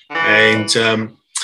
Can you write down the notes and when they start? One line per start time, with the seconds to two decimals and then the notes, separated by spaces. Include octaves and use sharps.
0.10 D3
0.15 E3